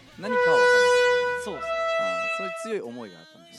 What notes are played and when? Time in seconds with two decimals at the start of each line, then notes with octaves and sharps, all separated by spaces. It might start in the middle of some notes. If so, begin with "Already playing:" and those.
0.25 B4
1.53 E5